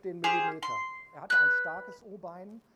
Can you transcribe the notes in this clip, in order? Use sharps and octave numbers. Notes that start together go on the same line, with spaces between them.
G4 G#4 C5 F5
C6
B4 F#6